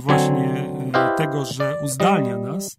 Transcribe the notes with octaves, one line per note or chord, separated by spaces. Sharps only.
D3 F#3 C4 G#5
E4 G4 B4 C5 D#5 F5
D5
G3 D#5